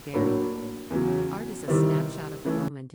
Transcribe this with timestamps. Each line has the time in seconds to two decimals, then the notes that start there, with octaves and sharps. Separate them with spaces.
0.13 A2 F#3 A#3 D4
0.90 E2 C#3 F#3
1.68 C3 D#3 G3 C4 E4
2.45 C#3 E3 A3